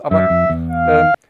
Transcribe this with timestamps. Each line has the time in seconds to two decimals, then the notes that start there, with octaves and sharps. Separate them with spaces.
0.11 F#2 E5
0.30 F2
0.50 E2
0.69 F5